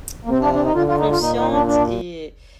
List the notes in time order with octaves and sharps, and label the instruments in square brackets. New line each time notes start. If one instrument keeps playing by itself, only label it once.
[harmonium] A#3
[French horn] C3 [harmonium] C4
[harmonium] D4
D4
D#4
[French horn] D3 [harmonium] F4
[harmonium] F4
D#4
F4
[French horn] A#2 [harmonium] D#4
[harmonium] D#4
D4
D4